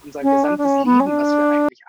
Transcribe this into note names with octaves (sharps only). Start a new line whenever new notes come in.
C#4
D4
D4
C#4
B3
C#4
D4